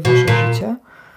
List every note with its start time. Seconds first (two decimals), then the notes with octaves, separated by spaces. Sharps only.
0.05 B2
0.28 A#2